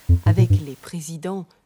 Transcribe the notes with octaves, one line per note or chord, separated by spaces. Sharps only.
F2
G#2
A#2
G2